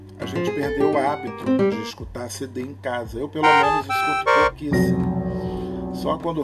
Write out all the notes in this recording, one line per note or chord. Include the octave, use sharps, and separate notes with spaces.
F#2
F3
G#4
A4
G4
D#4
F#5
A#3
C4
G3
A#3
A#4 F#5 G5 A#5 C6
G#4 A5
G5 E6
A#4 C5 D5 C#6
F1 B1 A#6